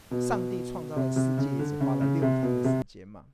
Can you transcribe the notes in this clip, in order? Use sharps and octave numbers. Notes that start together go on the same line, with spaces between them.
B2
C3
C3
C#3
D3
C#3
C#3
C3
B2
C3